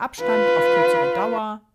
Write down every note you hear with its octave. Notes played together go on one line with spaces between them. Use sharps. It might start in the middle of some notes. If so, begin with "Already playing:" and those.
F4 B4